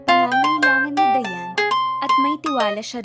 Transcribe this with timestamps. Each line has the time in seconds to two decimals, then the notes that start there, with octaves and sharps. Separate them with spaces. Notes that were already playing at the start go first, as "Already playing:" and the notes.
0.08 F4
0.32 G5
0.44 C6
0.62 C5
0.97 G4
1.24 A5
1.58 G#4
1.71 C6
2.09 C6
2.46 D#6
2.60 D#5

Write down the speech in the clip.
pangangailangan ni Dayan at may tiwala siya